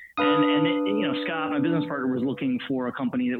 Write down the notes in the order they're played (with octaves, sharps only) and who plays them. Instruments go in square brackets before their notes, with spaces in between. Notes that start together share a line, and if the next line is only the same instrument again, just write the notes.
[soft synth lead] D4 [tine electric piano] B4 F5 D#6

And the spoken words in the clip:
And, and it, you know, Scott, my business partner, was looking for a company that